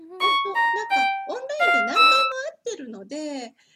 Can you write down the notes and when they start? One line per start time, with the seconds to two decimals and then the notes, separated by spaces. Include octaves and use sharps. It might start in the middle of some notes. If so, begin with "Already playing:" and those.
0.20 C#6
0.55 A#5
0.91 G5
1.60 F5
1.96 E6